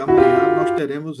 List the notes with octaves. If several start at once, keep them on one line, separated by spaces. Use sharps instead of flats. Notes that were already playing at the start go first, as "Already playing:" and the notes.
E4 F#4
F4 G4